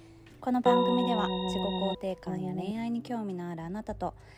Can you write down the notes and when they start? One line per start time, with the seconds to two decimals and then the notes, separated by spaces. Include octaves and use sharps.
0.65 F#3 B4 A#5 B5
2.27 F#3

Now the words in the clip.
この番組では自己肯定感や恋愛に興味のあるあなたと